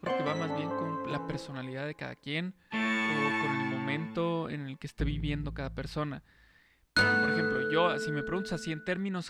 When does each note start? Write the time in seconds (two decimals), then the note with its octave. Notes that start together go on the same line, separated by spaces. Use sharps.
0.06 C4 C5 D5 F#5 C6
0.26 G#2 C#4 A4 B6
0.50 D4
0.71 C5
1.11 E3
2.73 A2 A5 C#6
4.99 A1
6.97 A3 B3 D#4 F#6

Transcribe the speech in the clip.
creo que va más bien con la personalidad de cada quien o con el momento en el que esté viviendo cada persona. Porque, por ejemplo, yo, si me preguntas así en términos